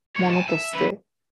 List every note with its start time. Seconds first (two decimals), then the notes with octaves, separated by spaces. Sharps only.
0.16 G#2 C#5
0.31 G#5 A5
0.49 E5
0.73 F#2 B4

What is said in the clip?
ものとして